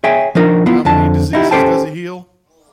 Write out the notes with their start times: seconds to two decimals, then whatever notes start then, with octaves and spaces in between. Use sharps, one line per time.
0.04 G#4 C#5 E5 G5 G#5
0.35 F3 D4 D#4 A#4
0.66 B3 E4 F4
0.85 F2 D3 A5
1.33 D#4 E4 G4
1.51 C#4 G4 A4 C5 G5 A5